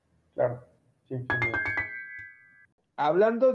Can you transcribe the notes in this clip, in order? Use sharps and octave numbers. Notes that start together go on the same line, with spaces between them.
G#6
C7
G6
C#7
B6